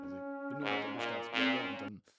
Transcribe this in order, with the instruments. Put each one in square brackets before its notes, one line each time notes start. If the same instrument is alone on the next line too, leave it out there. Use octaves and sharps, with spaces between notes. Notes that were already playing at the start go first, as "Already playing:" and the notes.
Already playing: [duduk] C#4
[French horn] G#2
A#2
[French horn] A#2 [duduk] C4
[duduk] C#4